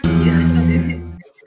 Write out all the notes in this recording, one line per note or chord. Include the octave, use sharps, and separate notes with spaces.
E2 F3